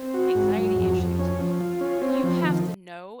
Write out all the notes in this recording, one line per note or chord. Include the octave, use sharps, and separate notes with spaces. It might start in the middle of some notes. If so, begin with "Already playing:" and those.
Already playing: C4
F#4
G#2
F#3
F2
F2
C#4
F3
F4
C#4
C4
F3
D#3